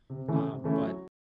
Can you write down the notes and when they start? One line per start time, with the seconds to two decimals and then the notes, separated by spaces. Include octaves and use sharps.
0.10 C3
0.28 E3 A3 C#4 E4
0.46 C3
0.64 E3 A3 C#4 E4
0.82 F#3